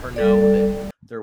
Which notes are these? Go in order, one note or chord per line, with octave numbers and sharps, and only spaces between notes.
G3 A4 D5